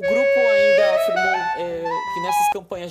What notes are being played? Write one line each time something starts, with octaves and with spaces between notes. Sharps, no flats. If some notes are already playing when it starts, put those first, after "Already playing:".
C#5
D#5
D#5
E5
E5
F#5
A5
A5
B5
G#5